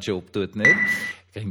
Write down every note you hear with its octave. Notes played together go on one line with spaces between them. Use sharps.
B6